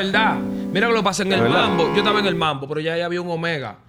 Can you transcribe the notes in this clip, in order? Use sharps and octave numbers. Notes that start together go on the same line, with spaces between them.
G3 B3 C#4
C#2 A#4 F5
G4